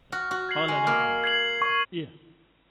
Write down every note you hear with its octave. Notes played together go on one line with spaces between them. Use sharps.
F#4 F6
F#4
G#6 C7 F#7
G#3
A#3 F6
G#6 C7 F#7
C#6